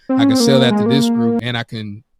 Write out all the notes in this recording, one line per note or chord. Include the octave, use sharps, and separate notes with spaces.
C4
C#4
C4
A#3
G#3
A#3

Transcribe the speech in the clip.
I can sell that to this group, and I can